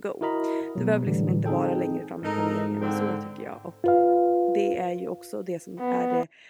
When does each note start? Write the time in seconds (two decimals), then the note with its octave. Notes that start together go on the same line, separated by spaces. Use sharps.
0.21 E4 F#4 A#4 D#5 A#5 B5
0.75 B2 F#3
1.06 A2 D3 E3 G3
1.46 C4 D#4 G#4 A4 G5
2.24 G#2 D#4 A4 A#4
2.82 D3 C4
3.84 F4 B4 F5
5.79 B3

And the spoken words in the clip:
go. Det behöver liksom inte vara längre fram i planeringen än så tycker jag. Och det är ju också det som är det